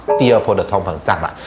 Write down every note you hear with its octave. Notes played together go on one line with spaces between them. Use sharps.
G#4 D5 A5 A#5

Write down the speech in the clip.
第二波的通膨上来。